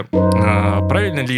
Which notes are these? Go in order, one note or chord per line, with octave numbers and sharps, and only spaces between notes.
F#2 D#4 B4 C5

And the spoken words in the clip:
а, Правильно ли